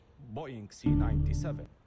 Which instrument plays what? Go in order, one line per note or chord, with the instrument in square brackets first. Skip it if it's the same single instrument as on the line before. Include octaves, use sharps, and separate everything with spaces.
[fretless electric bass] D#1 D3 D4